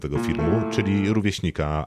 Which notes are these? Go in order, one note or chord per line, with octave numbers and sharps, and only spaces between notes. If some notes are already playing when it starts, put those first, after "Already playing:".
A#2
A3 E4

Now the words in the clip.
tego filmu, czyli rówieśnika